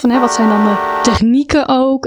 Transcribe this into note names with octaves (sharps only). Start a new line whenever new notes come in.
A3 D4 F#4 G4 A#4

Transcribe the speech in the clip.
Van, hè, wat zijn dan de technieken ook?